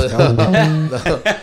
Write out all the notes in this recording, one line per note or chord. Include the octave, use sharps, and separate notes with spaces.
C#3
A#2
A2
F#3
D#3